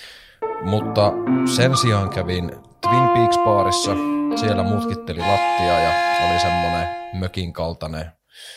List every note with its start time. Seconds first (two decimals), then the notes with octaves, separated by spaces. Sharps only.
0.42 A4
0.80 A1
1.06 F4
1.27 C3
1.56 F3
1.73 D6
2.06 C#2
2.84 F4
3.84 D3
4.31 A#3
5.19 F4 G#5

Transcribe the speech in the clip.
Mutta sen sijaan kävin Twin Peaks baarissa, siellä mutkitteli lattia ja oli semmoinen mökin kaltainen